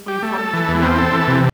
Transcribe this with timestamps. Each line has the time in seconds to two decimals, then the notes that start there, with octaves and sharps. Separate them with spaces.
0.08 G4
0.23 A3
0.38 A4
0.53 E3
0.68 E2
0.82 C4
0.98 A4
1.13 E3
1.28 C3